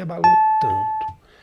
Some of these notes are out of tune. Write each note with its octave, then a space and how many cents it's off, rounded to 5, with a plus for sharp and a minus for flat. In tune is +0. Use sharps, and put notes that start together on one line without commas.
A5 -20